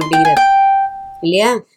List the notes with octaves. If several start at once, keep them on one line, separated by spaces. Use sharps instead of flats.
C6
G5
G#5
G5